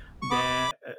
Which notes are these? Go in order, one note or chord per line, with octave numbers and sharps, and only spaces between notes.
C#6
B3 B5 D6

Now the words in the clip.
De,